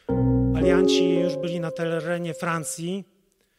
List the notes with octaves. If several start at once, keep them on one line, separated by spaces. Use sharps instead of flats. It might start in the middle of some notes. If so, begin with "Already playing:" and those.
B1 C4 A#4
C#4 F#4 G#4 C#5
C5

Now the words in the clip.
alianci już byli na terenie Francji,